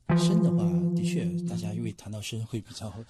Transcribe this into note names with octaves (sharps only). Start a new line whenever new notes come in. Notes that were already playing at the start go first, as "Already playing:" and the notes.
E3 F3